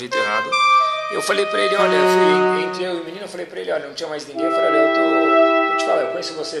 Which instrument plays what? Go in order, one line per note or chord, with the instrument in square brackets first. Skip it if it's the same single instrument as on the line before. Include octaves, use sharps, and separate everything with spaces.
[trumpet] C5
D6
D#5
[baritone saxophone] F#3
[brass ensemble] E4 G4 E5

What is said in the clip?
jeito errado, eu falei para ele, olha, fui entre eu e o menino, falei para ele, olha, não tinha mais ninguém, eu falei, olha, eu tô, vou te falar, eu conheço você